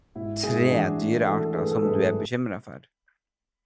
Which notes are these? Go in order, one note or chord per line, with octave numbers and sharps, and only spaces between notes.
G#2 E4
G#2 E4 G#4
E3 D4 F#4
A3
E3 F#4 A4
A4
A3 G#4 B4
A4
G#2 G#4 B4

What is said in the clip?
tre dyrearter som du er bekymra for?